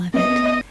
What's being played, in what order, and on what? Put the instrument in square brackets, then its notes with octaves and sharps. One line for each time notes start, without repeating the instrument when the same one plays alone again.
[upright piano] B3 [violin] D#5